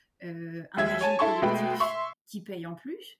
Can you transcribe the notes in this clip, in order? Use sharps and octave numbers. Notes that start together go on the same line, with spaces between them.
D#2 G#3 E5 G#6
C#5 G#5 A5
E4 A4 A5 C6 C#6
B2 G#3 A3 B4 G5 B5
E5 C6 C#6